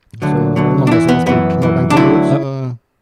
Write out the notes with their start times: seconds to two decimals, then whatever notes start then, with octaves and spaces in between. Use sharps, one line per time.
0.22 D2 D3 F#3
0.56 D2 D3 F#3
0.87 D4
0.91 E2 E3 E4
1.08 B3
1.26 F#2 E3 B3
1.62 F#2 E3
1.90 D4
1.96 D2 D3 F#3 E4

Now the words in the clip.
Så er mange som har spurt når den kommer ut. Så får